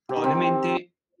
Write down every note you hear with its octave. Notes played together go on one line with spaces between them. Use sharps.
G4
D#3
C4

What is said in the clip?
Probablemente